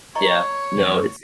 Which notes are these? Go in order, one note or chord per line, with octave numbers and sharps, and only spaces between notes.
C#5 D#5 A#5 C#6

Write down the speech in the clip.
Yeah, no, yeah. it's